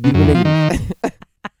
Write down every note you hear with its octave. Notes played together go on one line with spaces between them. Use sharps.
B2
F#2
E2
F3
D#3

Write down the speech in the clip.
birbirine girmiş.